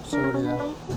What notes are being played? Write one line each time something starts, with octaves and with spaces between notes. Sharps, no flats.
D4 A#4
C#4
C#4
D4 B4
D4